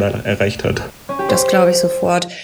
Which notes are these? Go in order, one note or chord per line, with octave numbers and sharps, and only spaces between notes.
C#4
G4
C5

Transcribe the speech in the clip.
da erreicht hat. Das glaube ich sofort.